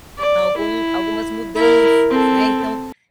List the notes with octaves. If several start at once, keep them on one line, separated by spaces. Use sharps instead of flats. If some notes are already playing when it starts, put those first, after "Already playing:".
D5
E4
E4 A#4
C4 A4